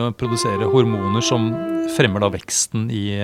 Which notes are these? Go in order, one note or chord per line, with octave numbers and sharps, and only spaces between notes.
F4
G4
F4
E4
E4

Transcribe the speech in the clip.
de å produsere hormoner som fremmer da veksten i,